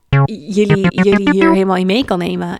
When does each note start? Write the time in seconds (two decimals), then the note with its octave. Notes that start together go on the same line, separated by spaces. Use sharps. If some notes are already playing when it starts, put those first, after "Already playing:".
0.13 C#3
0.70 D#3
0.84 F3
0.98 F#3
1.12 G#3
1.27 D4
1.41 E4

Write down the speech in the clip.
jullie, jullie hier helemaal in mee kan nemen.